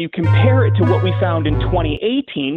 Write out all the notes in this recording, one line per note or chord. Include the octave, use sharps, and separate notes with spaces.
G#2 A#4 C5
B3 C#5
A1 B2